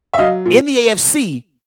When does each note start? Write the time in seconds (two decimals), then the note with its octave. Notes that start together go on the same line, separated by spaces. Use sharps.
0.14 E5
0.18 F#3 D#5 F5
0.46 A#2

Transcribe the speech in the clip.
in the AFC,